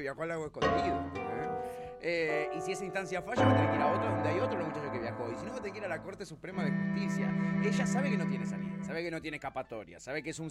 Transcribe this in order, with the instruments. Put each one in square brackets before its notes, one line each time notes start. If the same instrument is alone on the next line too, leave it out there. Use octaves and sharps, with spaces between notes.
[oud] F2 C#4 F4 [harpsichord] D3 C#5 D#5
[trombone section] A#3 B3 [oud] G4
[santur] F#4 G#4 D5 F5
[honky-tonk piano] G#1 A2 C4 D4 F#5 F#7
[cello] E3 G3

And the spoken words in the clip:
viajó al lago escondido, ¿entendés? Eh, y si esa instancia falla, va a tener que ir a otra donde hay otro de los muchachos que viajó. Y si no, va a tener que ir a la Corte Suprema de Justicia. Ella sabe que no tiene salida, sabe que no tiene escapatoria, sabe que es un